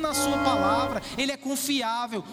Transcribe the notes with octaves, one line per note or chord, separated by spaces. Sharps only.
G2 C#4 C6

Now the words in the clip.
na sua palavra, ele é confiável.